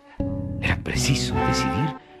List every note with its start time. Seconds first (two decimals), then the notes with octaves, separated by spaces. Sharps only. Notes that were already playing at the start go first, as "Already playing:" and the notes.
0.20 E1 G2 C#4
0.95 C2 B2
1.31 C4 A4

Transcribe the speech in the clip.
Era preciso decidir